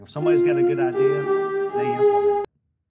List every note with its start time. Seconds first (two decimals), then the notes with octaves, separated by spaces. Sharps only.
0.18 F4
0.93 G4
1.27 G4
1.73 G#4